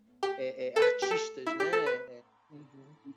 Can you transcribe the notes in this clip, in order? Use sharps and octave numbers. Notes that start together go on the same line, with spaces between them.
G4
A4
B4
G4
A4
E4
G4
A4
B4